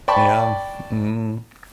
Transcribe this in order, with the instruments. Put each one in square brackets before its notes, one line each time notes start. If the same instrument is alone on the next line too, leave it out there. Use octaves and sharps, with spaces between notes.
[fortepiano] D5 G5 A5 B5 C#6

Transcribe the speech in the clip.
Ja, mh, mm,